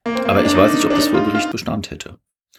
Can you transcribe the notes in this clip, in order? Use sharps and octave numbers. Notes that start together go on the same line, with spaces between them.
A#3
C4
A#3
D4
D4
D#4
D4
D#4
F4
F4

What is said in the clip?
Aber ich weiß nicht, ob das vor Gericht Bestand hätte.